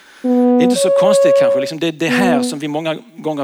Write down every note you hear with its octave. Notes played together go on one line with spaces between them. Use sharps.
B3
C#5
B3